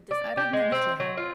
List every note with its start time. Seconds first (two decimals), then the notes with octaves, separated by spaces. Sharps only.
0.11 D5
0.37 G4
0.53 G#3
0.72 C4
1.00 F#3
1.17 F4